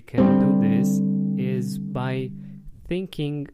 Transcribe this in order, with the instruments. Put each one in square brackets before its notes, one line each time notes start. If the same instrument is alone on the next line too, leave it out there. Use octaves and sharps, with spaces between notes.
[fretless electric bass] D3 G3 C4